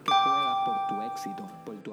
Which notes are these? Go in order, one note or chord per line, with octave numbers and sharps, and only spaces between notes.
G5 D6